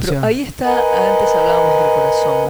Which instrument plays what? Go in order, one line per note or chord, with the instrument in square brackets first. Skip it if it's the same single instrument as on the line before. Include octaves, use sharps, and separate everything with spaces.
[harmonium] A#4 B4 D#5 F#5 G#5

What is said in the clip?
sea, ahí está, antes hablábamos del corazón, ¿no